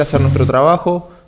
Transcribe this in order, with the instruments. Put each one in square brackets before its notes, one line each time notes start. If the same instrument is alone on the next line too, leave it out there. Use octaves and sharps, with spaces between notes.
[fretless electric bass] G1 F#2 C#3 B3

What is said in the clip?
a hacer nuestro trabajo.